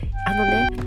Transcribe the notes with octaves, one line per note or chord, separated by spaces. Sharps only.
G5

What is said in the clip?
あのね